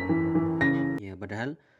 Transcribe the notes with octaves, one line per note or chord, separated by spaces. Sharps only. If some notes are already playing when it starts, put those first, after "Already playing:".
Already playing: F#2 B6
E3
E3
C#3 A#6